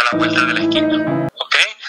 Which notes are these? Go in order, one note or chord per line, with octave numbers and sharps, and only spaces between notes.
A2 E3 D#4
A2 E3 E4
D#4
D#4
C#3 E3 E4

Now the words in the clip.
a la vuelta de la esquina. ¿Ok?